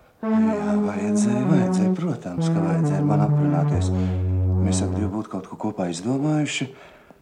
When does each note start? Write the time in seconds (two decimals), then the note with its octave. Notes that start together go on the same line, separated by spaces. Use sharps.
0.23 A3
0.53 G#3
1.45 F#3
2.37 E3
2.83 D3
3.28 D3
3.74 F#2